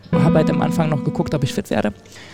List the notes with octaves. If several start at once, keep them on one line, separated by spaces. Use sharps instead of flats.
F3 A3 B3 C#4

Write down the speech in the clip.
Habe halt am Anfang noch geguckt, ob ich fit werde.